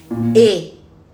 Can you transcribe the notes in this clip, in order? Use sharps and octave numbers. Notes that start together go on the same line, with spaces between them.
A#2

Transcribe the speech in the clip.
e